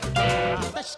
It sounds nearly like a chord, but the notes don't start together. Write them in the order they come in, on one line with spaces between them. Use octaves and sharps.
F5 D5 B4 F#4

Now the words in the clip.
a mulata.